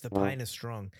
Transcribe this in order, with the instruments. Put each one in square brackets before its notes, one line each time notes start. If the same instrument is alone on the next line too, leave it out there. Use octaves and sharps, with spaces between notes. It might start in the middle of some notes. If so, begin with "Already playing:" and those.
[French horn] G2